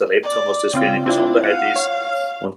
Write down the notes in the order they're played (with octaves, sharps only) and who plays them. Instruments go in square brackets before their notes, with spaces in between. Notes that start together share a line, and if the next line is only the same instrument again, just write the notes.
[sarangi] D5
[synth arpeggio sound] C#3 C4 F4 [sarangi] G5
[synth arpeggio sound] C4 E4 F4 [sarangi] D4
[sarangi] F5 [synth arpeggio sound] F#5
[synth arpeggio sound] C#5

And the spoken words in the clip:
erlebt haben, was das für eine Besonderheit ist. Und